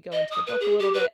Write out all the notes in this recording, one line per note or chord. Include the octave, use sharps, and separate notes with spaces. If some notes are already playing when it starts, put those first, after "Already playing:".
D#5
D#6
B4
G#4
G4
B4